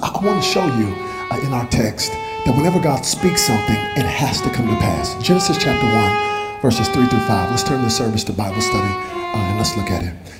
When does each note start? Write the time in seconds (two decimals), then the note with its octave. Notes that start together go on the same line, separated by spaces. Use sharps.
0.22 F#4
0.51 G4
0.81 F#4
1.99 A4
3.18 G#4
4.36 F#4
4.65 F4
4.95 F#4
5.24 G4
5.54 G#4
6.72 G4
8.49 F#4
9.09 F4